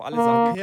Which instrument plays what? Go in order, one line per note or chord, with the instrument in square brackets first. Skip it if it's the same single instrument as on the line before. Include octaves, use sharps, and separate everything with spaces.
[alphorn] A#3